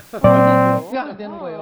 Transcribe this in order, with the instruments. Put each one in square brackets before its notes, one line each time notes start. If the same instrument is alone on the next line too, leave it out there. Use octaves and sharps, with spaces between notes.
[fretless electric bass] A#2 F#3 [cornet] C4 [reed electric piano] D5